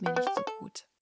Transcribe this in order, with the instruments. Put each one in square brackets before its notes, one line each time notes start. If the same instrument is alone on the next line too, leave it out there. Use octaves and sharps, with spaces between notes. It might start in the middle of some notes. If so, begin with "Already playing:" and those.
[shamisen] B3
B3
G4
C#5
A4